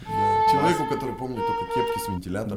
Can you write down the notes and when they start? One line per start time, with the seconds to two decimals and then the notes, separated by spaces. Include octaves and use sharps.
0.09 A4
1.37 A#4
1.69 A#4